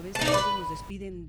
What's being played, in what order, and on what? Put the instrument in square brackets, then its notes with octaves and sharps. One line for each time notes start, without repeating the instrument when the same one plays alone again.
[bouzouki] A5
D#4
D5
B4